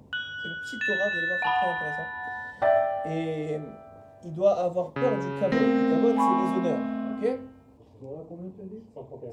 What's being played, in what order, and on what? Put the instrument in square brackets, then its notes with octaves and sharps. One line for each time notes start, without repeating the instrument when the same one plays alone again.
[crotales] F#6 [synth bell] F#7
[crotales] A6 [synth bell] E7
[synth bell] F#5 A5 B5
[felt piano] D5 E5 G5 A6
[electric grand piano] C#3
[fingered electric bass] A3 B3 [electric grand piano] C4 [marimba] A#4
[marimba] G#5 B5 C#6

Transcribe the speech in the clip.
C'est une petite Torah, vous allez voir, c'est très intéressant. Et il doit avoir peur du kavod. Du kavod, c'est les honneurs, ok? Tu auras combien tu as dit 131.